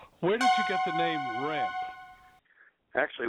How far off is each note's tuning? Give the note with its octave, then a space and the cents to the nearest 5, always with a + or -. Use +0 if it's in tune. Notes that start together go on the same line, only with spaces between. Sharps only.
F#5 +0 C6 +30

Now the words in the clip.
where did you get the name Ramp? Actually,